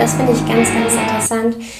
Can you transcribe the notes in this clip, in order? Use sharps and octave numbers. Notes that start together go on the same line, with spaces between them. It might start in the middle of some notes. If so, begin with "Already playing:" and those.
Already playing: G#2 D#3 E3 G3 D#4
G#2 E3 F#3 F#4
A#3 A#4
A3 A4